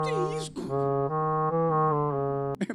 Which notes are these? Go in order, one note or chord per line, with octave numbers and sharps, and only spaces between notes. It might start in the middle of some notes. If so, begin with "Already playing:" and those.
Already playing: D#3
C#3
D#3
E3
D#3
D3
C#3